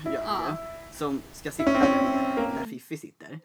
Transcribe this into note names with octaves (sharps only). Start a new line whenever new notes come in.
E4
E4
C#4
C4
C#4
A#3